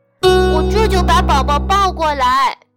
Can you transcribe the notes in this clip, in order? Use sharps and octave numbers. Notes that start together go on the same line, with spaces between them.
C2 F#4